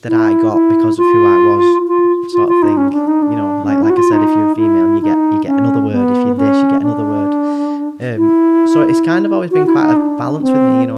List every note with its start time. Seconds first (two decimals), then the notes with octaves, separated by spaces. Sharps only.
0.08 E4
0.53 E4
0.98 F4
1.88 F4
2.33 F4
2.48 F4
2.63 D#4
2.77 C#4
2.92 D4
3.07 D#4
3.23 D4
3.67 C#4
3.83 E4
3.90 F#4
3.97 F4
4.12 D#4
4.57 E4
5.02 D#4
5.47 C#4
5.92 B3
6.37 C#4
6.82 D4
8.17 E4
9.51 F#4
9.67 E4
9.82 D#4
9.96 D4
10.42 C4